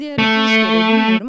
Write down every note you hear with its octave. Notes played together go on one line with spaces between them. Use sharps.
A3